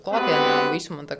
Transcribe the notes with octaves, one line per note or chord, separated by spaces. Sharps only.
G#3 B3 C4 F#4 G4 B4